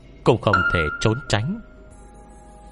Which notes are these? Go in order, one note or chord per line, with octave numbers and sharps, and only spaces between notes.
E6 F6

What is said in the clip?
Cũng không thể trốn tránh.